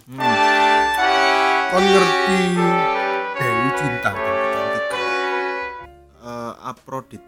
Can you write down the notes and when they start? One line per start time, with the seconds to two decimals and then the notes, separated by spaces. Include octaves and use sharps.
0.19 A3 D4 G4 A5
0.59 A5
0.98 C#4 E4 G4 F#5
1.38 F#5
1.77 C#4 F#4 G4
2.16 G4
2.55 G3 C#4 G4 A4
2.95 B4
3.34 C#4 F#4 C#5
3.73 B4
4.12 A3 C#4 G4 C#5
4.52 D5
4.91 C#4 F#4 B4
5.31 B4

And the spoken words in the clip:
Hmm. kon ngerti Dewi cinta dan kecantikan Eh, Aprodit.